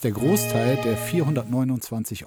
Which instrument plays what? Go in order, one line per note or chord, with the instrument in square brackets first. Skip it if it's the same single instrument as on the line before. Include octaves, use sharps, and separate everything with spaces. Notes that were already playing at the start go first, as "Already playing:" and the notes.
[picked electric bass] A#2 [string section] G#4 D#5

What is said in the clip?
der Großteil der 429